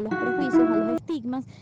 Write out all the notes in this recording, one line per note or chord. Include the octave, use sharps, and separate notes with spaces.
F#4
F#4
E4